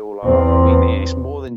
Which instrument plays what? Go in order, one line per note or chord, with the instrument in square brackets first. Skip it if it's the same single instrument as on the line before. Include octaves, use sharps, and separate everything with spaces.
[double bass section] E2 C4